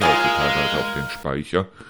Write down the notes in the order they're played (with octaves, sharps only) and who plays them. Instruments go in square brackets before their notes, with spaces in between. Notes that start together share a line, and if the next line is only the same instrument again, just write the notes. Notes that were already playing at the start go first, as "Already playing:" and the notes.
[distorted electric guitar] G#3 [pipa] F4 G#4 F5 [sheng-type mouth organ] A#4